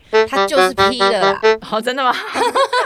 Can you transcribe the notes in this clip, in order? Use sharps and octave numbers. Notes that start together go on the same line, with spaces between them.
A3
G3
F#3
G3
G3
G3
A3